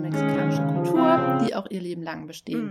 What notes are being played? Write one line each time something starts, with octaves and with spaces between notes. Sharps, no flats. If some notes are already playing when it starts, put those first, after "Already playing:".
Already playing: D#3
G#3 C#4
D#3
C#3
F3
F3 C4
C#3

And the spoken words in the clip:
mexikanische Kultur, die auch ihr Leben lang bestehen Mhm.